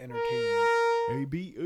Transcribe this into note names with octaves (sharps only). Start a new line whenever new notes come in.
A#4